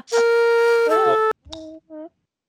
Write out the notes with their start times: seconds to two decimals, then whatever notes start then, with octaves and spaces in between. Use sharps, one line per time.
0.12 A#4
0.90 A4